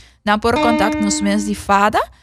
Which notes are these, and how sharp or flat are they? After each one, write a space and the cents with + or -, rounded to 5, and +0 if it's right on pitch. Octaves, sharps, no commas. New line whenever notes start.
D#4 -40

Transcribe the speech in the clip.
dan por contact nos mens die fada